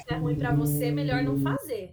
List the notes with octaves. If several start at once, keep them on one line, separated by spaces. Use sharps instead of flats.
D#3
D3
C#3
D3
C#3
C#3